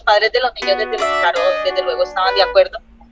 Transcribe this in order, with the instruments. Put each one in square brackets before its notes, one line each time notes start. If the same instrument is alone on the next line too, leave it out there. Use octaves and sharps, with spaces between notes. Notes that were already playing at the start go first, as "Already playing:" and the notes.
[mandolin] B3 [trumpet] F#4
[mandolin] D4 D5 E5
[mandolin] D4 G#5 [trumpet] D#5
[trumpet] F#4
B4